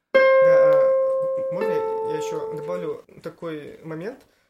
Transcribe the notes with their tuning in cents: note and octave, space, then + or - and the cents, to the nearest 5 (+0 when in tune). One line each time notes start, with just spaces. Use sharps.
C5 +25
A4 +10